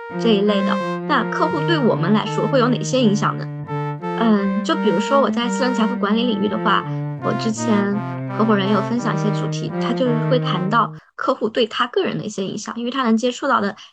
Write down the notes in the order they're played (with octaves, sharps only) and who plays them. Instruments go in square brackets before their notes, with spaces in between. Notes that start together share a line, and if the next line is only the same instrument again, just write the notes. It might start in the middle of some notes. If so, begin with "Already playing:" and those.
Already playing: [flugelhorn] A#4
[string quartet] F3
[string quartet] G3 [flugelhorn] C5
[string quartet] F3
[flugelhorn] A#4
[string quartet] D#3
D3
[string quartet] D#3 [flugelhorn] A4
[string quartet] D3
[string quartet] D3 [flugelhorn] A4
[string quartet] F3 [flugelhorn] A4
[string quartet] G3 [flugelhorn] C5
[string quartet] G3 [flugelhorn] A#4
[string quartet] A3
[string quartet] G3 [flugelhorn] A#4
[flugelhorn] A4
[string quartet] F3
D3
[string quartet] C3 [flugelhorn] F4
[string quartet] A#2 [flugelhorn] D#4
[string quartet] C3 [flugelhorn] F3
[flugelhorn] G3
A3
[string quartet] D#3 [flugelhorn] G3
[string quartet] F3 [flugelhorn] G3
[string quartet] D#3 [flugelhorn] A3
[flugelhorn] C4